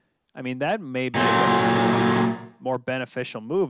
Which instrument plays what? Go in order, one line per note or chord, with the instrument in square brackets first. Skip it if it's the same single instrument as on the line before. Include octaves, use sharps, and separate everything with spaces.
[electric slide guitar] A#2 F#3 A3